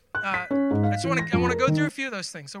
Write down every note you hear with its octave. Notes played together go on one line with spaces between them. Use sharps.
F#6
B6
C#4
G#2
F5
E3
A#6
F2
A#4
D#3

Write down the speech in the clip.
uh, I just want to I want to go through a few of those things so